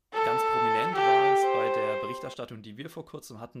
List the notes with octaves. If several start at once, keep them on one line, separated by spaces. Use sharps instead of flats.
A4
G4
C5